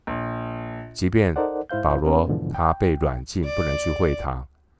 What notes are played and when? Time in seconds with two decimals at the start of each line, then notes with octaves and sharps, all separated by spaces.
0.07 A#1
1.36 D#4 A4 A#4 C5 D5 F#5
1.69 G#2 E4 C5 F5 G6
2.05 B3 C#4 A#4
2.27 D#2 G#2 B2 D3 E3 F3
2.55 G5
3.45 D5